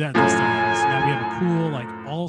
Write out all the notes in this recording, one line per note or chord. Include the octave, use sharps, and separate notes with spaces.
F#2 A2 F3 G#5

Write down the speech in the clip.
that this time. So now we have a cool like all